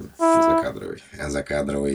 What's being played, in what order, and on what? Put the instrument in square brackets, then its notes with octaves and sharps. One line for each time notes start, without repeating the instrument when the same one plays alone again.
[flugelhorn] E4